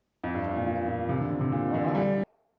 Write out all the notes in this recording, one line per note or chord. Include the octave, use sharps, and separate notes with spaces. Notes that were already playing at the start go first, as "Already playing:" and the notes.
F2
G2
A#2
A#2
A#2
C3
D3
C3
C3
A#2
D3
E3
G3